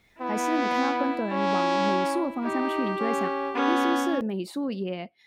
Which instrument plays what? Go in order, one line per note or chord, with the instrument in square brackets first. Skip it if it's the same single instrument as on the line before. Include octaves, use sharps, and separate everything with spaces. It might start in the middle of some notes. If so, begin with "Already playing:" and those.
[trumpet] B3 [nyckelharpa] E4
[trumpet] C#4
[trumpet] D#4 [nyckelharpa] G4
[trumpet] C#4
[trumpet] B3 [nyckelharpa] C#4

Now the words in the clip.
还是你看到更多人往美术的方向去，你就会想。诶，是不是美术也